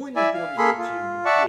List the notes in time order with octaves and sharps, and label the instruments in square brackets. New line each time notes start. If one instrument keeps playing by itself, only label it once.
[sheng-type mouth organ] E4 D5 E5 G#5
F5
A#3 G#4 A4 B5 C6
F4
D5 E5 F#5 A5 C#6